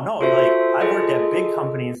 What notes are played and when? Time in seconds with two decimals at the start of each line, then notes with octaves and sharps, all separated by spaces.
0.21 F4 F#4 A4 C5 E5
0.81 F4 G#4 A4 D#5